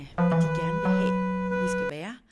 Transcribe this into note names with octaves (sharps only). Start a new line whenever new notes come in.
F3 B4
E3
D#3
E3
F#3
B4